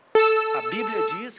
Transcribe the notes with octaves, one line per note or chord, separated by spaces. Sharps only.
A4 E6